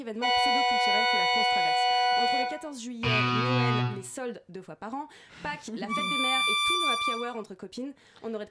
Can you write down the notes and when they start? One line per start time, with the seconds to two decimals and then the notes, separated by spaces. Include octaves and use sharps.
0.22 B4 F#5 F#6
3.04 B2
5.89 D6